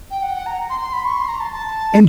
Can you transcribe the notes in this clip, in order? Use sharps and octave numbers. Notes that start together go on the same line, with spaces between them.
G5
F#5
F#5
A#5
C6
C6
B5
C#6
C6
A#5
A5
A5